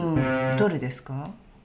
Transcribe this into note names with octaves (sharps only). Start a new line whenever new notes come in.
C3